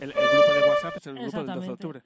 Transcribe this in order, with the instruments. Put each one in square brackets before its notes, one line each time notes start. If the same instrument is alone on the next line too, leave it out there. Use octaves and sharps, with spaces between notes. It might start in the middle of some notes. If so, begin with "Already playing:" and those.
[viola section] D5